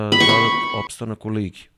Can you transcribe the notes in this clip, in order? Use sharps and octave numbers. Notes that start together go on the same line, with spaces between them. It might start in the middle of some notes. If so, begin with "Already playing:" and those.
B5
C#6
B5